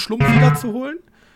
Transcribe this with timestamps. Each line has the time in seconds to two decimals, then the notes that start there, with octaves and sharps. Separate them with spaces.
0.20 C#3
0.28 A#3
0.36 D3